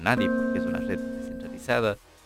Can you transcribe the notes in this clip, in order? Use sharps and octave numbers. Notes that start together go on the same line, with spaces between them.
A#3 C4 C5 G6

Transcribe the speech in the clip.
nadie porque es una red descentralizada.